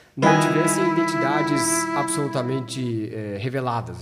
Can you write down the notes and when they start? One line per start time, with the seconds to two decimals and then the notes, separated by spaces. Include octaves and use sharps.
0.23 D#3 G3 E4 F4 B4 D#5 G#5